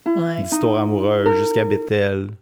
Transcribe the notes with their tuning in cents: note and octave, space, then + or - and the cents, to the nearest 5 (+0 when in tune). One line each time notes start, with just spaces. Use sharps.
E4 +35
D#4 -5
A#4 -35